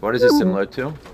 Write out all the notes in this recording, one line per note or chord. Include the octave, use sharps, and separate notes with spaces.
B4
D4
F#3